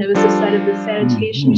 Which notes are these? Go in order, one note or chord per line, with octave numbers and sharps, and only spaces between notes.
F3 G3 D4 F4 A4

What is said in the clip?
It was the site of the sanitation Mhm.